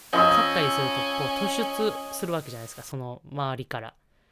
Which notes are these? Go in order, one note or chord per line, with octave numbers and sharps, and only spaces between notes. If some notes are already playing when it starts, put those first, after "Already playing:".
F2 C#4 D#5 E6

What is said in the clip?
勝ったりするとこう突出するわけじゃないですか、その周りから。